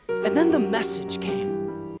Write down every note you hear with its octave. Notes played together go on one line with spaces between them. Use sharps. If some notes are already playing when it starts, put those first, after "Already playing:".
F#3 A#4
G4
F#2
F#4
F#2 G4
F#3
F#3
F#2
G2 G4
E3
G3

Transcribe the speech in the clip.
and then the message came.